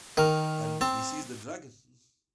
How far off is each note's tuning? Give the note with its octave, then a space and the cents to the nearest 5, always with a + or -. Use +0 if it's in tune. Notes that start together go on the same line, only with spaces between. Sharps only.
D#3 +0 A#4 +0
C4 +0 A5 +35